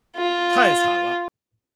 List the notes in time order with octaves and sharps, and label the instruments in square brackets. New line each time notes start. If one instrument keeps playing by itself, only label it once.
[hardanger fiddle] F4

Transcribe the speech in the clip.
太惨了。